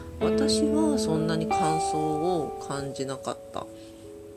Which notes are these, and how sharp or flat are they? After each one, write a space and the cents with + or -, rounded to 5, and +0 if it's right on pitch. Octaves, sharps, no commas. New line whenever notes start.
A3 -20
G4 +0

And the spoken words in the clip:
私はそんなに乾燥を感じなかった。